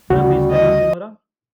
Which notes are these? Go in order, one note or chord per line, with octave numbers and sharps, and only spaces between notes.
D2 C#3 G3 F#4
D#5